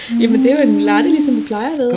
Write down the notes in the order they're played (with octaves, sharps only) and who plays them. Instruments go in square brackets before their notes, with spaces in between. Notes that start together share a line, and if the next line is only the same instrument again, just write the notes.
[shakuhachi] A#3
C4
D4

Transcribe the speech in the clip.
Jamen, det er jo en latte, ligesom vi plejer at være.